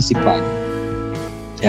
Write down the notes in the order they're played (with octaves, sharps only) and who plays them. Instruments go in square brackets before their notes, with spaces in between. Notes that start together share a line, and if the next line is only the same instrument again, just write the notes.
[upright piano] E3 A#3 E4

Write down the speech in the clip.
se paga. É